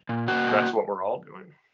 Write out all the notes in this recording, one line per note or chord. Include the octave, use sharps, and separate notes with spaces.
A#2
A#3 F#4
A#2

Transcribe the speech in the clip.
that's what we're all doing.